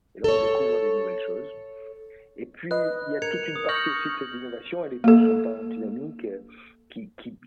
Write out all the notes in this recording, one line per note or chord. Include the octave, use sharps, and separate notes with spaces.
A4 C#5
B4 D#5 F#6
A#4 G#6 C#7 F7
D#6
C#6 F6 G6 A#6 C#7 F#7
A#3 A4